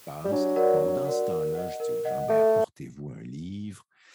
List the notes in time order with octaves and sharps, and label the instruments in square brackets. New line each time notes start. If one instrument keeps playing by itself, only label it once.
[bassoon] G3
[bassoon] F#3 [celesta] D4
[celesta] F#4 A#4 D5 F#5
D4
F#4 A#4 D5 F#5
A#4
D#5 F#5
A#4
D#5 F#5
[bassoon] A3 [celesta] A4